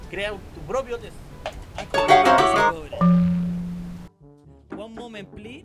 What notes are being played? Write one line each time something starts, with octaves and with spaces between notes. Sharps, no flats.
C#5 A5
F#4 G4 C#5 F5 F#5
F#2 C4 F#4 C5 C#5 F5
E4 F#4 G4 C#5
G#3 A#4 C5
F3